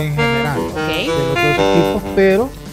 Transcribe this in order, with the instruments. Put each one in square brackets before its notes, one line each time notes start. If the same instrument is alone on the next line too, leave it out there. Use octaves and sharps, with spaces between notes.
[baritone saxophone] A#3
E2
D#3
E3
F4
G2
G2